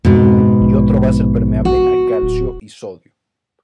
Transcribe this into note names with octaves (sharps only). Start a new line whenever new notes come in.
F2 G#2 B2
A#1
F#4
D1